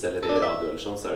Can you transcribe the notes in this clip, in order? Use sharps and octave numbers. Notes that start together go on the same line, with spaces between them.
A4
D4
D5
E5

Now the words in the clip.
eller i radio, eller sånn, så er